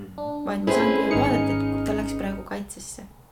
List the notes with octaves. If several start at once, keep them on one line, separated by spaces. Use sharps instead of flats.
D4
A3 C4 C#4 E4 G#4 B4 C5
G#1 D#4 F6 C#7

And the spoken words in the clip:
-hmm. vaid ma saangi vaadata, et ta läks praegu kaitsesse